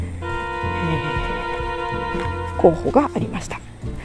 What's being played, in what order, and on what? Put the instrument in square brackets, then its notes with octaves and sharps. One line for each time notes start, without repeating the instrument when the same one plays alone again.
[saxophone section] F4 A#4 B4